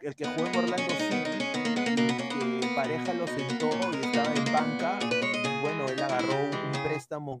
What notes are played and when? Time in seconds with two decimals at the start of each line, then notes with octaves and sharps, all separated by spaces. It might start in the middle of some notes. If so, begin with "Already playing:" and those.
0.24 D#3 B3
0.38 B3
0.46 G#3
0.53 A#3
0.67 D#3 B3
0.78 C#4
0.89 G#3 C#4
0.99 D#4
1.11 D#3 B3
1.25 D#4
1.32 G#3
1.40 C#4
1.54 D#3 B3
1.65 A#3
1.76 G#3 B3
1.86 A#3
1.97 B2 A#3
2.09 B3
2.18 A#3 C#4
2.30 B3
2.40 B2 A#3
2.62 A#3 B3
2.84 B2 B3
3.05 A#3 C#4
3.27 B2 D#4
3.39 C#4
3.49 A#3 B3
3.60 B3
3.71 A#2 C#4
3.82 B4
3.92 G#3 A#4
4.03 B3
4.13 A#2 A#3
4.24 B3
4.35 G#3 A#3
4.46 A#3
4.57 A#2 B3
4.79 G#3
5.00 A#2 G#4
5.11 B4
5.22 G#3 C#5
5.34 D#5
5.44 C#3 G#4
5.65 E3 G#3
5.87 C#3 G4
5.98 D#4
6.09 E3 G#3 E4
6.19 E4
6.30 C#3 G4
6.52 E3 G#3
6.73 C#3 G#4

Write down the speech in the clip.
el que jugó en Orlando City y que pareja lo sentó y estaba en banca y bueno, él agarró un, préstamo